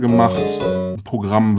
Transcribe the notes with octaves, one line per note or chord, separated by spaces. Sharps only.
F#2
D3 G#3
F#2 B4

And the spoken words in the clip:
gemacht, Programm